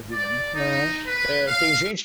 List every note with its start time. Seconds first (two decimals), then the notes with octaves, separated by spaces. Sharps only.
0.12 D5
0.54 D#4
1.06 B4
1.46 F5